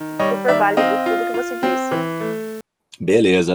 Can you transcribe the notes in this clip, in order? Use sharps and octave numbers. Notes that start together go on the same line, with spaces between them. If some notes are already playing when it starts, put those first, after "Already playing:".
Already playing: D#3
G3 C#5 D#5
D#3 D5 E5
C4 D#5 F5
F4
F4
C4
E3
A3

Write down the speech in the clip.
super válido tudo que você disse. Beleza.